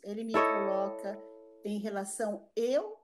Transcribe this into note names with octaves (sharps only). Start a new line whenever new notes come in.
E4 A4 C#5 D#5